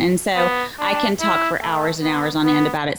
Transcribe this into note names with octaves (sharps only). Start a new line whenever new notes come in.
B3
D4
E4
A3
B3
B3